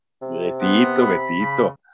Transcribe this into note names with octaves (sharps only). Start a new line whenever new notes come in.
C3
B3 C5
B5
C#3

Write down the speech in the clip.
Betito, Betito.